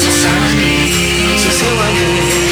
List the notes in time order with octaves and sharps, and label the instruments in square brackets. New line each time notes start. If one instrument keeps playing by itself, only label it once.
[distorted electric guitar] D3
G#3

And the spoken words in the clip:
Sou seu amigo. Sou seu amigo.